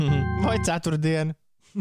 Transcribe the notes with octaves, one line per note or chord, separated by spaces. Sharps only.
E2 A2 F#3 G5 C6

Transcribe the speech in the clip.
Vai ceturtdiena?